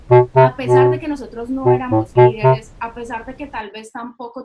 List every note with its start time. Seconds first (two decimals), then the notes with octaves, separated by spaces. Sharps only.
0.11 B2
0.36 C3
0.62 B2
1.66 B2
1.91 A2
2.17 B2
2.43 C3